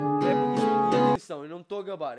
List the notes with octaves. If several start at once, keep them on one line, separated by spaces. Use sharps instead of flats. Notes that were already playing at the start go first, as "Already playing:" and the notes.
Already playing: D3 D4 G#4
C#3 G#3 B3
A3 C#4 G#4
C#3 G#3 B3 F4